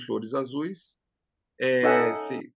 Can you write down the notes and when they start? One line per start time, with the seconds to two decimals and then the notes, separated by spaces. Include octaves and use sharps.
1.83 C#4 D#4 A4 E5 F#5 G#5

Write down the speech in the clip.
flores azuis é, se